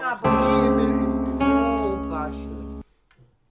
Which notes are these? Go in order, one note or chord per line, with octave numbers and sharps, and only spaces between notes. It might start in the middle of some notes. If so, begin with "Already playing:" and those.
C#2 A3 C4 D6
C#4